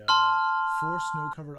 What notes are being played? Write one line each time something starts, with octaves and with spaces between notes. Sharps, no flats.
A5 C6 F6